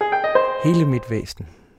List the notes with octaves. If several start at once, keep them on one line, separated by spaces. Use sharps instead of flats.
G#4
G5
D#5
C5